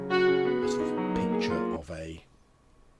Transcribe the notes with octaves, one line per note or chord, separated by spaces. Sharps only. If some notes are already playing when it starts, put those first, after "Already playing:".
Already playing: C#3 F#3
C#4 F#4
C#3
B3
G#4
D#4
F#3
A#3
G#4
F4